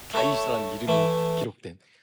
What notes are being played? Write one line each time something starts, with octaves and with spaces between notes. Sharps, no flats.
A3 E4 A4 C#5
E3 A3 E4